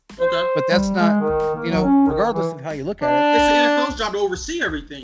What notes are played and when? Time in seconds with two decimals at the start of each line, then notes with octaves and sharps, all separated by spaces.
0.20 C5
0.71 G3
0.98 G#3
1.21 D#3
1.56 A#3
1.70 F#3
1.84 C#4
2.07 D#3
2.33 E3
3.03 D4